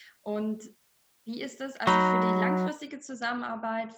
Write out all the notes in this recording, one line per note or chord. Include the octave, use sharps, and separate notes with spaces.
F#3 D#4 B5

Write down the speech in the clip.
Und wie ist das also für die langfristige Zusammenarbeit?